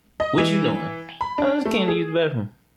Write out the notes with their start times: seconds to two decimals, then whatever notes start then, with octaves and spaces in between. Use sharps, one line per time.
0.20 D#5
0.38 E3
1.21 B5
1.38 D4
1.65 A3
1.88 G#4